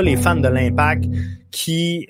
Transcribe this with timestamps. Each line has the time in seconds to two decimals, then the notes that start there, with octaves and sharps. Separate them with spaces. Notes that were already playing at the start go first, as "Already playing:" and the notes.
0.03 F1 F#2 B3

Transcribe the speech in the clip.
les fans de l'Impact qui